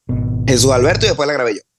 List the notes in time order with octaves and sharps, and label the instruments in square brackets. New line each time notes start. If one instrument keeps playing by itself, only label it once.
[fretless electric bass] G#1 B2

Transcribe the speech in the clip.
Jesús Alberto y después la grabé yo.